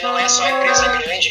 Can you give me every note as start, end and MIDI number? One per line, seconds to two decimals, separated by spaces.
0.03 0.43 59
0.43 0.88 60
0.43 0.88 73
0.66 0.98 59
0.66 0.98 79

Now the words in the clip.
não é só a empresa grande